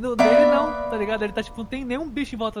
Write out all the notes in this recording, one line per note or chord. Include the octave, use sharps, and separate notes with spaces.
A#3 B3 D5 E5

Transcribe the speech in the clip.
no dele não, tá ligado? Ele tá, tipo, não tem nenhum bicho em volta